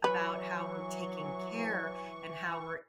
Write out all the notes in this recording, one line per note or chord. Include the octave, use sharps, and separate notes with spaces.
E3 F#3 B4 C#6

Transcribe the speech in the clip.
about how we're taking care and how we're